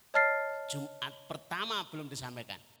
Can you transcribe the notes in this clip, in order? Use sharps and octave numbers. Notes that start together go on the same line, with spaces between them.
C#5 D#5 A5 F6 A6 C7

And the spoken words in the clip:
Jumat pertama belum disampaikan.